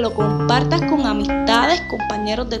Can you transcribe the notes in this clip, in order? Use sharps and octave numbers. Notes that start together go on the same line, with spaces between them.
D3
D3
C#4
C#4
B6
G#5